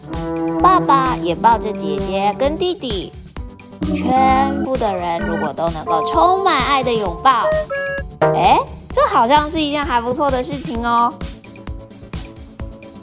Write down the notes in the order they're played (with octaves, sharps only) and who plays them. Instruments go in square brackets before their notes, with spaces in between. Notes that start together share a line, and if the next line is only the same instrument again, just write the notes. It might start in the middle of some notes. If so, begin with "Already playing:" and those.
[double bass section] E3
G3
[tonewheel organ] F2 F#3 D4 D#4
E2 G#3 E4 F#5
D#5
G#3 D5 A#5 F#6
[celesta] A4 F5 C6
[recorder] D#5
[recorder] C#5 [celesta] E6
[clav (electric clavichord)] D#3 D#4 E4 G4 A#4 C5